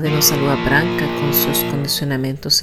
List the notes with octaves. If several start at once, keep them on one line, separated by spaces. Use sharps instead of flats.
F3 A#3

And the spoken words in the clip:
de nossa lua branca com seus condicionamentos